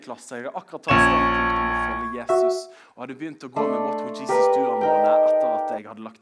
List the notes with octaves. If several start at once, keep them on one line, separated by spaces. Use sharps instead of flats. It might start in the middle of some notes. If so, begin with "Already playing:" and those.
A#1 C#4 C#6 G#6 E7
F#4 E5
A3 D4 C6
G4 A#4 B4
D#4 A#4 G5